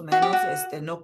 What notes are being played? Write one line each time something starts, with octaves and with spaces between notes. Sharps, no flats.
F#4
G4
F#4